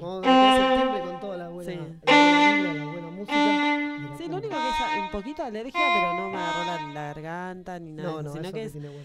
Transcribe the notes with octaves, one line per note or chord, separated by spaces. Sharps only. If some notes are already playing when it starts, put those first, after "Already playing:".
C4
D4
D4
D#4
F4
D#4